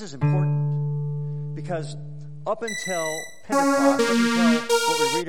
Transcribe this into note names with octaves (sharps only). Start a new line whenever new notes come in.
D3 D#7
B6
C#4
A#3
A#4